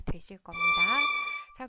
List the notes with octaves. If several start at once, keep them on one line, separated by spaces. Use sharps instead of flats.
D6